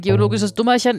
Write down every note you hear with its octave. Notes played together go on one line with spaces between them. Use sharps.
A2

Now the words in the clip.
geologisches Dummerchen.